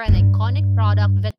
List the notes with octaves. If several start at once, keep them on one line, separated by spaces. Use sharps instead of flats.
G2